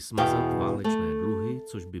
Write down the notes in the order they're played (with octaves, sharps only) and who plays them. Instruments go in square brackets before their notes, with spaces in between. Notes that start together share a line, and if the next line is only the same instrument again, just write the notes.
[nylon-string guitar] E2 B2 F5 G5
A3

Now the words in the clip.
smazat válečné dluhy, což by